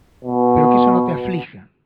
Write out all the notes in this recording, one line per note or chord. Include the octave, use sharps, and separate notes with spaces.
B2